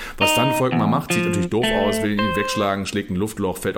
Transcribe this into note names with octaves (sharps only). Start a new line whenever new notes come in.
D#4
E2
F3
A3
C5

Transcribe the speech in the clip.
Was dann Volkmar macht, sieht natürlich doof aus, will ihn wegschlagen, schlägt ein Luftloch, fällt